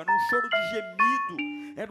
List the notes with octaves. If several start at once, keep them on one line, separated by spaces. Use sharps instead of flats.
A#5 A6
E6 A6
E5 F6 C7 F#7
C#6 A6 D#7
D4 D7 F7